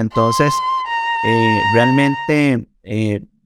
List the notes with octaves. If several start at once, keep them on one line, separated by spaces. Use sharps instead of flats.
C6
A#5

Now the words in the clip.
Entonces, realmente eh,